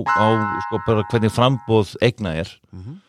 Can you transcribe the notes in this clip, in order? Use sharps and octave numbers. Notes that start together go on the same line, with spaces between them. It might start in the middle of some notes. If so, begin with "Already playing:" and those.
G#5 A#5 C6 E6 F#6